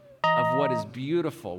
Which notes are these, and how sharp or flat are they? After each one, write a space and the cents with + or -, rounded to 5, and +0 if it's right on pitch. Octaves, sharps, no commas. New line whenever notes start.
E3 +0 D#5 +10 A#5 +0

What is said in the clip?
of what is beautiful,